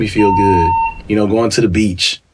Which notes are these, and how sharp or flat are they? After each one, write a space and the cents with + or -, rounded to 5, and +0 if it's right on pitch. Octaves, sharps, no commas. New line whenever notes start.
A#5 -45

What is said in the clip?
me feel good. You know, going to the beach.